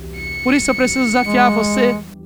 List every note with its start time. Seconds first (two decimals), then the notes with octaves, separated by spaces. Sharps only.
0.16 C#7
1.24 G#3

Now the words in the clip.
Por isso eu preciso desafiar você